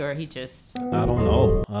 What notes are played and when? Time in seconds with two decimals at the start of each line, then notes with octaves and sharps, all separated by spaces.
0.75 B3
0.92 E3 F#4
1.05 G1
1.17 D#2 F#3 G3 A4 C#5 D#5 C6
1.36 G#2
1.49 E1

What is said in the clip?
or he just i don't know. I